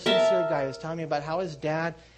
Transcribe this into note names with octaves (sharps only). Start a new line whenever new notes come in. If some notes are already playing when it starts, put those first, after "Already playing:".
A#4 E5 A5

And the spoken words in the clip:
sincere guy. He was telling me about how his dad,